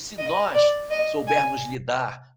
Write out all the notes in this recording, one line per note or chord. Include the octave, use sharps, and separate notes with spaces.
D#5
D5
D#5
G#5